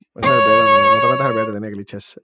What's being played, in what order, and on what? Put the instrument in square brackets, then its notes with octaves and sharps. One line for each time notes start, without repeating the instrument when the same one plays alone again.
[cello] C#5